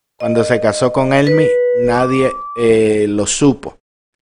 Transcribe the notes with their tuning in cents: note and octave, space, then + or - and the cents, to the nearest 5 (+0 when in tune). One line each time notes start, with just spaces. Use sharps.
D#5 -25
B4 -10
D6 -20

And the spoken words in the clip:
Cuando se casó con Elmi, nadie eh, lo supo.